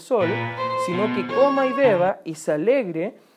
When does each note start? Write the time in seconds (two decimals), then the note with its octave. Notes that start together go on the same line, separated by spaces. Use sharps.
0.21 A#2 B4
0.57 C5
0.93 B2
1.29 C#5
1.84 D3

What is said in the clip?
sol, sino que coma y beba y se alegre,